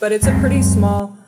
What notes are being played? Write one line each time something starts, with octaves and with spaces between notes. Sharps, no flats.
F#2 G#3 A#3 C4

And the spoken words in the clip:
But it's a pretty small